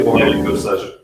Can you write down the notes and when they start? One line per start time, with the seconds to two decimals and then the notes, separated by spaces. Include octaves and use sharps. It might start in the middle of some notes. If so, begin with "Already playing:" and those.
Already playing: D4
0.13 E1 D2 D3 G3 C4